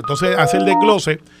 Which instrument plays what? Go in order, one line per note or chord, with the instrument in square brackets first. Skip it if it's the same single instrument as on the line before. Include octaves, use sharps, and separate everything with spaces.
[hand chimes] D#6
B4
F5
D4
A#5